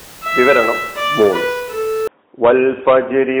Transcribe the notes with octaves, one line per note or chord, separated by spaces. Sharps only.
E5
D5
B4
A4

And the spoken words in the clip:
വിവരണം മൂന്ന് والفجر